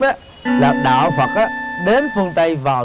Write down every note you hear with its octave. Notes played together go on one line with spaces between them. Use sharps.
B3 C#4 A5